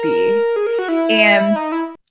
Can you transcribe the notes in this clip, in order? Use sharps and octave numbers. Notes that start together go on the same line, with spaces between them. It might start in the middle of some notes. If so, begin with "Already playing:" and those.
Already playing: A#4
G#4
A#4
F#4
E4
D#4
E4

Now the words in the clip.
be? And